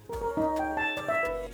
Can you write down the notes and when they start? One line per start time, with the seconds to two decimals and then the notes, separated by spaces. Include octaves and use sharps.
0.09 A#4
0.22 A#4
0.37 D#4
0.59 G5
0.77 A5
0.97 D5
1.08 E5
1.23 B4